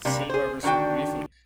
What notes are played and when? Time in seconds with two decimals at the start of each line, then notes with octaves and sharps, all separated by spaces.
0.05 C3 G3 A#3 D4
0.30 G#4 C5
0.63 D3 D#3 D4 F#4 G5